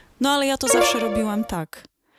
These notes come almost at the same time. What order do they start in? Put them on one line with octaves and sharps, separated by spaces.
A#4 C#5 F4 F5 D5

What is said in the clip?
no ale ja to zawsze robiłam tak.